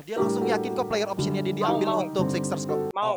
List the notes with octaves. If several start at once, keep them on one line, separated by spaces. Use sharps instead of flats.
A2 G3 D4 G4 A#4
F#4 A4
F#4
F#2 D3 G3
D#4 G4
G2 D3 G3 C4
F#4 A4